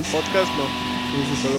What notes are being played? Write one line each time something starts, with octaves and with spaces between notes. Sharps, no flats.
G2 B2